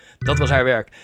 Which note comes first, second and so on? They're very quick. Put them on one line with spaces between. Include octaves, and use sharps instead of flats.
B2 D3 E2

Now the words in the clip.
Dat was haar werk.